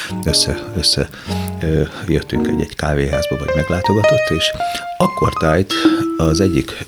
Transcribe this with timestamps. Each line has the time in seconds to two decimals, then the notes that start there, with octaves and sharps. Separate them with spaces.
0.09 G#2 F#3 D#4 G#5
0.27 B2 D4 G#4 D#5 F5
0.52 D4 F4
1.26 F#2 G#3 F5 G#5
2.07 D3
2.33 A#3 C4 D#4 F#4 A4
3.13 D5
3.48 C5
3.84 A#5
4.04 D#5
4.60 F5
5.03 C6
5.36 D#6
5.71 E4